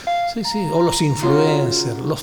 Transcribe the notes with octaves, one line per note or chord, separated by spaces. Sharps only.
F5
A#5
C#3 F4 F#4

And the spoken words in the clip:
Sí, sí, o los influencers, los